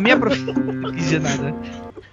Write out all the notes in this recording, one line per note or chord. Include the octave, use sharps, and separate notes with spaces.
C3
C3
F2
A#3